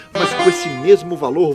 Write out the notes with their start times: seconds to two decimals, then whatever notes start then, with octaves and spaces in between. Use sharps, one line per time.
0.15 G3
0.23 G4
0.31 B3
0.39 F4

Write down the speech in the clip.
mas com esse mesmo valor